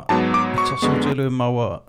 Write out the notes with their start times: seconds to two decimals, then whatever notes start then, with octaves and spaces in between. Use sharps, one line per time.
0.09 G#2 F#3 B3 A5
0.34 D6
0.58 C#6
0.82 F#2 D3 G#3 B3